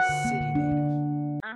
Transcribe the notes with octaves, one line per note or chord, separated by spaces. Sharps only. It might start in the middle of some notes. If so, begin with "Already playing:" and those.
Already playing: F#5
D3
A#3
D3
D4
D3